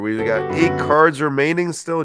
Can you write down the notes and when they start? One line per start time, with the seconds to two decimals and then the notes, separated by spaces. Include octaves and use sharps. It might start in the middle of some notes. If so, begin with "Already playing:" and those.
0.19 G1 A4
0.35 F#4
0.39 G4
0.49 F#2 D3 G3 B3
0.60 F#4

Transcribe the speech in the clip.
We got eight cards remaining still.